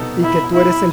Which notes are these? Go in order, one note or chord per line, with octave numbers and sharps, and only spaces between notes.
E4
E4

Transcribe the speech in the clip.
Y que tú eres el